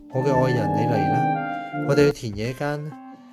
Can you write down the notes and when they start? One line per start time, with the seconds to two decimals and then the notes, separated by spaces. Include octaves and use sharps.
0.13 C3 D#3 G#3 B3 D4 A5
0.53 G#5
0.92 G5
1.33 F5
1.72 D3 F3 A#3 F5